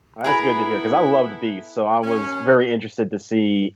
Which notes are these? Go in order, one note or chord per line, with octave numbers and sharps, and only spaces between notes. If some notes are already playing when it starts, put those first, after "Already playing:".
A3 B3 E4 G#4 A#4 B5
D#2 C#4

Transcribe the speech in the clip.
That's good to hear because I loved Beast, so I was very interested to see